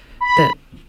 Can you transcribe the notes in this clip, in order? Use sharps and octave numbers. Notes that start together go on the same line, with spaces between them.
B5